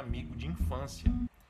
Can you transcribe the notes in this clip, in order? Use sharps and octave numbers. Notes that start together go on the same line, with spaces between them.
D#2
E2
B3